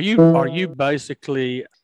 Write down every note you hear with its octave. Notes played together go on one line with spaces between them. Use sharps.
E3